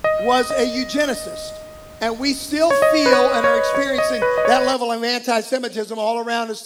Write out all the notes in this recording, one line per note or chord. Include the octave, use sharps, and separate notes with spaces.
D#5
D#5
C#5
D#5
B4
C#5
C#5
C#5
D#5
B4
D#5
C#5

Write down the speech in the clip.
was a eugenicist. And we still feel and are experiencing that level of anti Semitism all around us